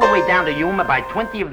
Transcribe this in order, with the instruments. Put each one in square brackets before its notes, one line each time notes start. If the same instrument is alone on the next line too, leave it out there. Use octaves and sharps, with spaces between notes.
[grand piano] C5 D5 A#5 C6 A6